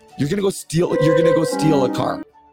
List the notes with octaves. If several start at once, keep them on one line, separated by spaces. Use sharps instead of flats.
B4 C5
G3 C#4
D#4